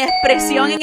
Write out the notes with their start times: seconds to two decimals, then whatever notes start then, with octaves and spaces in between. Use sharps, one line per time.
0.08 F#5
0.24 G#3 D#4 G#4